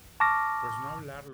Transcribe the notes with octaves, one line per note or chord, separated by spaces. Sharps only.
A5 C#6 D6 F6 A#6